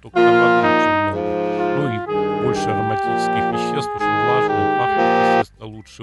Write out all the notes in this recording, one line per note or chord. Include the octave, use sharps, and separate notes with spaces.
A#2 F3 F4
D#4
G#2 F3
F4
G2 D#3 G#4
G4
A#2 F3
G#4
G#2 D#3 G#4
G4
A#2 F3